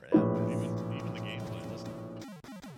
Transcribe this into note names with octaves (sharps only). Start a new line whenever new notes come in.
A#1 A2 B4